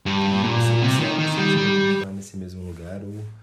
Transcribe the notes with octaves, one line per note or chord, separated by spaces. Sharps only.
G2
A#2
C3
D#3
D#3
G3
G3